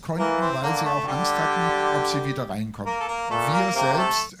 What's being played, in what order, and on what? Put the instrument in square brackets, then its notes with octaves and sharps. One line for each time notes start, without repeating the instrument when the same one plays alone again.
[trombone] E3 [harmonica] A#3 A#4
[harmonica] C4 C5
[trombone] D3 [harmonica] A#3 A#4
[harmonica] A3 A4
[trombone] D3 [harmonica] G3 G4
[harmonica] A#3 A#4
A4
A#3 A#4
[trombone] A#2 [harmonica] A3 A4
[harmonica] A#3 A#4
[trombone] C3 [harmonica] A#3 A#4
[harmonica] A#4
A3 A4